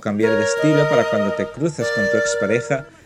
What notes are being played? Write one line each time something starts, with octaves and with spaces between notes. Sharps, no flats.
A#4 C#5
D#5
A#4 D5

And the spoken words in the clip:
cambiar de estilo para cuando te cruces con tu expareja